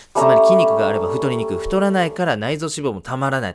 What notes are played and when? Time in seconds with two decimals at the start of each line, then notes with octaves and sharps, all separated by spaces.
0.15 G3 A3 C#4 A#5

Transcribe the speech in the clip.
つまり筋肉があれば太りにくい。太らないから内臓脂肪もたまらない。